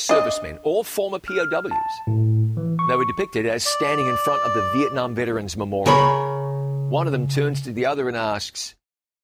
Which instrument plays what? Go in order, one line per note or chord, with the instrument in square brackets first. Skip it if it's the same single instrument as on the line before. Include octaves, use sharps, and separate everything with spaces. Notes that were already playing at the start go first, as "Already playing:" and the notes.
[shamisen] D4 D#5
[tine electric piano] F6
A5
A2
E3
C#6
[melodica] D5
[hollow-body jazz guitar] C#3 A#4 C#5 B5